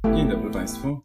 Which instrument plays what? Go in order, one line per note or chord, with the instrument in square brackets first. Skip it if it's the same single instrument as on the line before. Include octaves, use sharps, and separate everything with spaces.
[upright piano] A2 E3 B3 E4 G4 [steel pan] A3